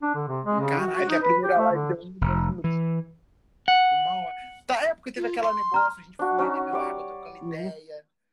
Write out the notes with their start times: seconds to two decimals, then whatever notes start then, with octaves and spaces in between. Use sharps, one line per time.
0.03 D4
0.15 D3
0.28 C3
0.45 G#3
0.60 C#3
0.80 F#4
0.96 F#4
1.09 D#4
1.23 B4
1.44 G4
1.58 A3
1.73 D3
2.21 F1
2.64 E3
3.68 F#5
5.17 F4
5.42 C6
5.74 A#5 F6
6.19 D4 F#4
6.38 C#4 D#4 F#4
6.73 G3 C#5 D5